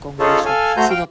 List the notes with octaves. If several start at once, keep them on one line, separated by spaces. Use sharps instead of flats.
C#4 D#4 F4 G#4 A4 C#5
A4 F5 G#5
A3 F#4 C5 A#5 G6
F5 G5